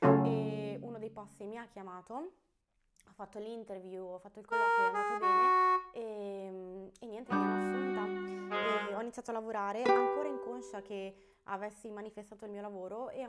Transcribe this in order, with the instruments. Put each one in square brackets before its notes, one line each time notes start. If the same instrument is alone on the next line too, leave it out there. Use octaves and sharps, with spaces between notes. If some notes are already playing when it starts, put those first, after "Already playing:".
[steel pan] C#3 F#3 A3 C#4 F4 A4
[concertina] A#4
G#4
F#4
[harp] G3 F#6 G6 [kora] B3 D4 [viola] F#4
[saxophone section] G#3 [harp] A#4 C5
[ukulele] G4 B4